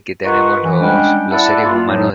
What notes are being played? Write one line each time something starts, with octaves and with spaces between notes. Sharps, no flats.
F4 A#4 B4 D#5 F#5 C#6
E3
G3 G#3 C#4 D4 F#5 G5
E4 A4 D5 E5 F#5
A#3 F4
F#2 A2 F3 F#3 D#4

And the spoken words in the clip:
que tenemos los, los seres humanos